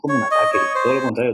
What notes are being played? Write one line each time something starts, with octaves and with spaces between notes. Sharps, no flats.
C#5
D#5
C#5
C5